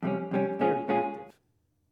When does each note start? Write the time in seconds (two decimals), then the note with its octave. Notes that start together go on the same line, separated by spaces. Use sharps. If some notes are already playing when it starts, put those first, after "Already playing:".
0.03 F2 C3 G3 C#4
0.31 F2 C3 G3 C#4
0.59 A#2 G#3 C#4 F4 G#4
0.88 A#2 G#3 C#4 F4 G#4